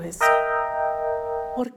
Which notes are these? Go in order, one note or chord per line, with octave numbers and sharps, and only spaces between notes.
A#4 D#5 E5 G5 A#5